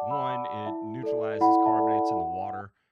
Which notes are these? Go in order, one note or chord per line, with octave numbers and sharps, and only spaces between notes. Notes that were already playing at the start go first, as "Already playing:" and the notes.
Already playing: F#4 D5 F#5 A5 D6
B5 E6
B5
D5 A5 D6
E4 E5 A5
A4 D5
E4 F#5 B5
E5 A5
A4 D5
F#5
F#4 F#5